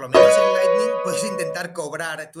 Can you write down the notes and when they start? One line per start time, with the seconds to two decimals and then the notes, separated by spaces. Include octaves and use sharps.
0.14 B4 C#5 D#5